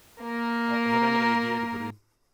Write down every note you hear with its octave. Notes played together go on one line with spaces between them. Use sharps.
A#3 A#4